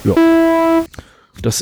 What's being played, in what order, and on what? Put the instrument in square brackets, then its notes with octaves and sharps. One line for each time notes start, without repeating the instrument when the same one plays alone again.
[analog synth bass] E4